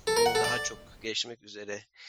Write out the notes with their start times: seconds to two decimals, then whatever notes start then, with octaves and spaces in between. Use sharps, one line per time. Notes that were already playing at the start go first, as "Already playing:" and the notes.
0.07 A4
0.17 A#4
0.26 F#5
0.35 A4
0.44 D5